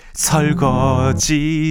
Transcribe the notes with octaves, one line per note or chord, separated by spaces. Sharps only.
C2 F3
F#1 E3 G#3 C4 C#4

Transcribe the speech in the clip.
설거지